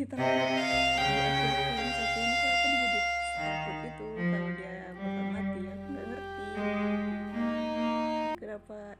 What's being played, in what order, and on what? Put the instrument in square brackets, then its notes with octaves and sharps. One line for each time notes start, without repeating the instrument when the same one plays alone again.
[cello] C3 [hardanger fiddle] D#5
[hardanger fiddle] F5
[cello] C#3 [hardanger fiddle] G5
[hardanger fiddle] F5
[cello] D#3
F3
G3
[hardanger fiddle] G4
[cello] G#3
[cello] A#3 [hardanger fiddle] D#4
[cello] A#3